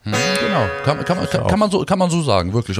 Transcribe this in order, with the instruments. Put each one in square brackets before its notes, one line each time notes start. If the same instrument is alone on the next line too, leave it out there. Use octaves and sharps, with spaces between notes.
[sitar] C#3 B3